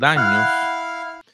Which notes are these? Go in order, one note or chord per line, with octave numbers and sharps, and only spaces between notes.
E4 F5 F#5 F6 F#6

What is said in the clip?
daños,